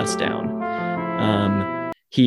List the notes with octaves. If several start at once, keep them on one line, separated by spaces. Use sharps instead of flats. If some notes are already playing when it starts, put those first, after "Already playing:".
Already playing: A3 G4
F#3
A2
A2
A3 F4
F3
C#3 E4
C4
C4
G3
B2